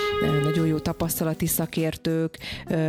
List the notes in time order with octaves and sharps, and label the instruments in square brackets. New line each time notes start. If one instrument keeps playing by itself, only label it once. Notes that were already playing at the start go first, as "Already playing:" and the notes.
Already playing: [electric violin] G#4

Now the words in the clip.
nagyon jó tapasztalati szakértők,